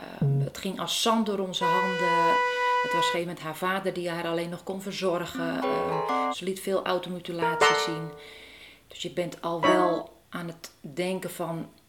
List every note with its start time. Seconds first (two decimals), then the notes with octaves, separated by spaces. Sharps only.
0.22 C#3
1.62 B4 B5
5.35 C4
5.62 G#4 B4 C#5 G5 B5 C#6
5.89 A4 D#5 G#5 A#5 C6
6.09 C4 D5 F#5 C6 D6 C7
7.42 A#4
7.61 A4 D5 F#5 A#5 C6 E6
9.63 D#4 E4 C#5 B5